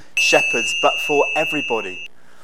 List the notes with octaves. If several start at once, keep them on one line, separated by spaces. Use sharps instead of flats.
E7 F7